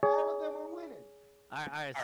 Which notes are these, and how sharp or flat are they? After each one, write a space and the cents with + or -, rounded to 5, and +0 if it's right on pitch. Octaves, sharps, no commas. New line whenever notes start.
G#4 +0 C#5 +35